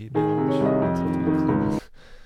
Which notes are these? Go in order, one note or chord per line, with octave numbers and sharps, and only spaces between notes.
D#3 G#4
C3
C#5
C2
D#5
F2
D#3
D#3
C#2